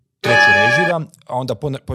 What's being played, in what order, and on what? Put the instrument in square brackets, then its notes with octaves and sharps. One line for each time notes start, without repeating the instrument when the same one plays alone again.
[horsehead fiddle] D5 G#5